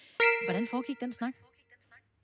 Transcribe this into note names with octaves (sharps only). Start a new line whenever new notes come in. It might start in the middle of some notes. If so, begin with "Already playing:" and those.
A#4 B6 C7 D7 E7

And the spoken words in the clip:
Hvordan foregik den snak?